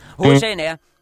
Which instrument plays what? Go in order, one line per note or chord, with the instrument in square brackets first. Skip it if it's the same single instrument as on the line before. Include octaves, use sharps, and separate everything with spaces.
[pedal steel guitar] C#3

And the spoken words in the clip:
Hovedsagen er,